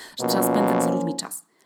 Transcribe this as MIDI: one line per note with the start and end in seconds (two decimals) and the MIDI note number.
0.21 0.93 47
0.21 1.18 53
0.21 1.18 58
0.21 1.18 61